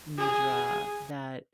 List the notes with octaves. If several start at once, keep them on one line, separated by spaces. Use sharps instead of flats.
G#4